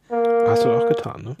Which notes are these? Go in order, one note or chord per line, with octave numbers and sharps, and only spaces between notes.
A#3